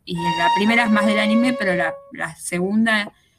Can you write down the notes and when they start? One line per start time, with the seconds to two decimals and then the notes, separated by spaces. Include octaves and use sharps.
0.19 A#5
0.73 C#5